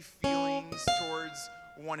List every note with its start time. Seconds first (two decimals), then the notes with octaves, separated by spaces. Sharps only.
0.24 C#4
0.72 D#5
0.88 F5